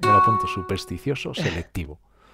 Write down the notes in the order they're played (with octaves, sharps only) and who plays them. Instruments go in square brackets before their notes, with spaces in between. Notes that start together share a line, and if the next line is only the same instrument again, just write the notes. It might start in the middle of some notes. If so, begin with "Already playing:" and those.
[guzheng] F#4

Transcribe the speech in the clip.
Me lo apunto, supersticioso selectivo.